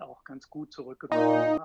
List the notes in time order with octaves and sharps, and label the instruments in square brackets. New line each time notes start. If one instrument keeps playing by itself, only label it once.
[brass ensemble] A#2 [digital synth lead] D#4